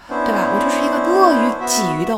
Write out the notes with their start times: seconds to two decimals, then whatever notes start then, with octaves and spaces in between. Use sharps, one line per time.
0.10 B3 C#4 D4 E4 C5
1.60 B3 F#4 E5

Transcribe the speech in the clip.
对吧？我就是一个乐于给予的。